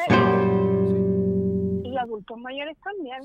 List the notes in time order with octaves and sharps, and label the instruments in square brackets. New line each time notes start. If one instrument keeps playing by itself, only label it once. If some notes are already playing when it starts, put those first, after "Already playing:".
[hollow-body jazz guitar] F#2 A#2 F#3 G3 C5